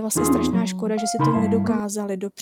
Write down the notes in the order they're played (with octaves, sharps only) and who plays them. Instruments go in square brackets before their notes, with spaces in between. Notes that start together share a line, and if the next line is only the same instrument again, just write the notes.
[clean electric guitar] E2 D#4 F4 G#4
F#3
F5
C#3 D#4 A#4 B5 C6
G2 D#3 E4 F5 A5
A3 A#3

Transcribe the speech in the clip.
vlastně strašná mhm. škoda, že si to nedokázali